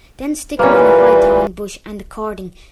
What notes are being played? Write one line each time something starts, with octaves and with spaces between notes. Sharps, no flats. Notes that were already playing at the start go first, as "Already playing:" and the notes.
A#2 E3 G3 A#3 C#4 B4